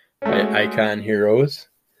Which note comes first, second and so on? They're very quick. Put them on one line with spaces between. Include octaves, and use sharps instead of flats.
C#4 A3 F#4 G#3